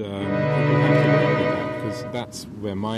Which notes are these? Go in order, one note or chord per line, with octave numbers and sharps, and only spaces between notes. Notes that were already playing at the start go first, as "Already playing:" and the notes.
G#2 B2 D3 D#4 B4